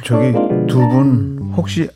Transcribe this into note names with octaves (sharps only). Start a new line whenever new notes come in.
D4 A4 C#5 D5
G#3 A#3 C4 D4 D#4 F4
B2 D3 F3 G#3 B3 D4
D4 A5 A#5
C#3
G2